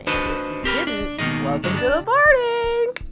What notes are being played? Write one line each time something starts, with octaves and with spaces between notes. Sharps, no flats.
D4 F#4 B4 C5 D#5
C4 G4 A#4 B4
D4
D#2 B2 D#3 G#3 D#4
G2 D3 F#3 G#3
D4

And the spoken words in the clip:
and if you didn't, welcome to the party!